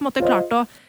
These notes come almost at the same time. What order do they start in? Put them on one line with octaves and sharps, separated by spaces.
F4 C5 D#5